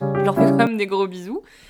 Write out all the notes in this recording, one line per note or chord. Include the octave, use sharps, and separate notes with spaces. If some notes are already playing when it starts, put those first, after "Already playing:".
Already playing: C#3 G3 C#4
G4
C#3 G3 C#4 E4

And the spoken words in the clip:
je leur fais quand même des gros bisous.